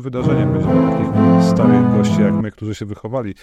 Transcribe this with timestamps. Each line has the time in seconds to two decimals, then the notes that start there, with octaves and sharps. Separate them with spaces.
0.18 E2 C3 D#3 F#3
0.64 C#3 E3 A3 C4
1.10 G#2 F3 A3 C4
1.57 B2 G#3 B3
2.04 G#2 E3 G#3